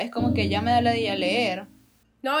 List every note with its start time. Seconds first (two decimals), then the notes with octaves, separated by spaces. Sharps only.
0.18 F#2 A#2 G#3 C4 D4 D#4